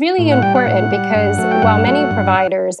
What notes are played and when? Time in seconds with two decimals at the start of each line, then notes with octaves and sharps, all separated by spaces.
0.19 A2
0.32 F#5
0.42 G3 G5
0.55 F#5
0.66 A2
0.91 G3
1.15 G2
1.38 F#3 A3
1.51 G5
1.62 G2 F#5
1.87 F#3 A3
2.11 G2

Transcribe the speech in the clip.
really important because while many providers